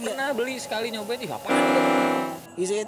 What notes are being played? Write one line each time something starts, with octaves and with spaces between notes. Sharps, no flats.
E3 F#3 A#3 C4 D4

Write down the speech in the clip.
iya? pernah beli sekali nyobain. Ih apaan nih kata gue. Isinya